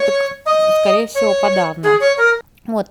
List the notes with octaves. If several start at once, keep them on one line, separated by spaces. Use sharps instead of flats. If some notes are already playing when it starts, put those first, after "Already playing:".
Already playing: C#5
D#5
C#5
G#4
C#5
A#4